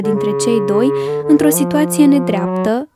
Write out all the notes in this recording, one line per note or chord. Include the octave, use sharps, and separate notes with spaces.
D3
C#3
D3
D3
D#3
F3
F#3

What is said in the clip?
dintre cei doi într-o situație nedreaptă